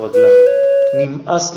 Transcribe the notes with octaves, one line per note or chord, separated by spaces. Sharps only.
B4
C#5